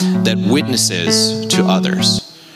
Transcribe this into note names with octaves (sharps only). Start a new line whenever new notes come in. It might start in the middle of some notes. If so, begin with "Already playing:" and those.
Already playing: F#3
A2
A2
A3
F#3
A2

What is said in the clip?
that witnesses to others,